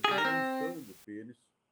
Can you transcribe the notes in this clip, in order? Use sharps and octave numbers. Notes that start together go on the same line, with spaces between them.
G#4
G3
A#4
C4